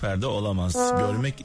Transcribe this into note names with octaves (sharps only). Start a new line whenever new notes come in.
B3